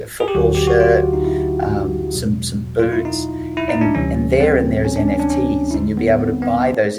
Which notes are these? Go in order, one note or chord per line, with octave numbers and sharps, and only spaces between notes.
G#4
G4
D2 D3 F#3 F#4
G4
F#4
F4
D#4
E4
E2 B2 F#3
F4
E4
D#4
E4
D#4
D4
D2 C3 E3 G3 C#4
C4
C#4
D4
C#4
D4
C#4
E4
D#2 D3 G3 D#4
B3
B3
C4
B3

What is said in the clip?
a football shirt, um, some some boots, and and there and there's NFTs, and you'll be able to buy those